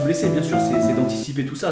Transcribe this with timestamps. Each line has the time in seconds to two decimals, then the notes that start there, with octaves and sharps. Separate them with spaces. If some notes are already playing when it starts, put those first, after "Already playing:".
Already playing: D5
0.23 E3
0.52 A2 F5
0.73 E5
0.83 A2
0.93 E5